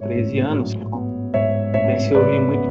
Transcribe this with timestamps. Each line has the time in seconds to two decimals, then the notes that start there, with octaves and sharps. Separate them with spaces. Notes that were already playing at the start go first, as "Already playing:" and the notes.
Already playing: G#2 C#5 E5
0.15 A1
0.54 F#3
0.94 B3
1.34 G#2 C#5 E5
1.74 A1 C#5 E5
2.15 F#3 B4 D5
2.53 B3